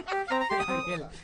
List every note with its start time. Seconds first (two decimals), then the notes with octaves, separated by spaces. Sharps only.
0.12 G4
0.31 C4 A#5
0.41 A#5
0.50 G4 C6
0.60 D#6
0.69 C4